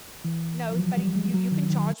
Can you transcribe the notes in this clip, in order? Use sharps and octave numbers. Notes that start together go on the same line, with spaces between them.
E3
F3
F#3
G3
G#3
F#3
D#3
D#3